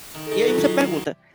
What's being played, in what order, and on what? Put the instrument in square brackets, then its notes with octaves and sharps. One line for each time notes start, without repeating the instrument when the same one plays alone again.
[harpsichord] D#3
[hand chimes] A4
[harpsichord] D#4 [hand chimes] G#4
[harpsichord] F#3 [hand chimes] F4
[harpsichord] D#4 [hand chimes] F#4
[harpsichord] D#3 [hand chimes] F#4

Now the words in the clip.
E aí você pergunta,